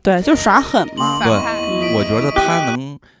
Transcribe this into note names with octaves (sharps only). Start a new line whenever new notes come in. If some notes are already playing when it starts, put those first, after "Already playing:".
D4 A#4 D#5
A#3 C6 F#7
E2 E4 D#5 C#6 D#7
D#6 B6 D7
G4 F#6 D#7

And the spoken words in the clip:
对，就耍狠嘛。对我觉得他能